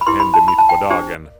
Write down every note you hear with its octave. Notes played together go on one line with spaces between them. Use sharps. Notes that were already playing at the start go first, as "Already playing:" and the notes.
B5
E4 G4 B4 C6
B5
A5
B5
A5
G5
D4 G4 C5